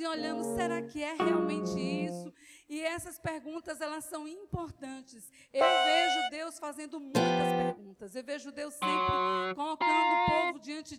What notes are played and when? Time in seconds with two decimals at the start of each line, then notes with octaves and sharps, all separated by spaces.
0.16 C#3 A#3
1.20 F#2 G#3 F4 F#4
1.61 F3
5.61 C5 E5 F#5 G5
7.15 F3 B3 G4
8.83 F#3 C6
9.82 F4 A#5